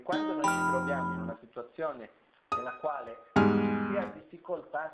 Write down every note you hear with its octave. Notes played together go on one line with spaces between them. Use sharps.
D#4
F2 G4 G5 B5 F6
D#6
E2 G#2 G3 G#3 G#5 F6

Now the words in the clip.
quando noi ci troviamo in una situazione nella quale ci sia difficoltà,